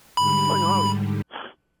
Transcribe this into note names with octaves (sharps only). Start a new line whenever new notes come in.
G#2 D3 G3 B5